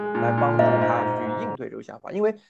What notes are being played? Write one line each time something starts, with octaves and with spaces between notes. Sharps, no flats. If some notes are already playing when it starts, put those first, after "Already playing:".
Already playing: G#3
A#2
A#2
G#2 D#5
G#2
G#2
G#2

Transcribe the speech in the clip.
来帮助他去应对这个想法，因为